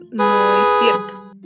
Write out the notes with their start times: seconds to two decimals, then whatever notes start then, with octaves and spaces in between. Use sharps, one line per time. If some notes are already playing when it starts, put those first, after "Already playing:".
0.19 G#4 B4